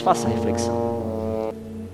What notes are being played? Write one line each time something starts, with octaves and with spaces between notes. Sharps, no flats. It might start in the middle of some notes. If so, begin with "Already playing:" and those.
Already playing: A#2
A#2
A2